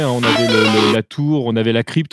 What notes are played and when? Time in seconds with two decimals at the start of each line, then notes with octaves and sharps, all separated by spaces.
0.23 C#2 D3
0.35 E5
0.49 A#4 B4
0.65 C#5 G5
0.77 F4 G#4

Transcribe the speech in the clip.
hein. On avait le- la tour, on avait la crypte.